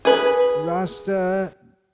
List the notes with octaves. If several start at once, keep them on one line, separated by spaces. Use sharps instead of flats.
G#4 B4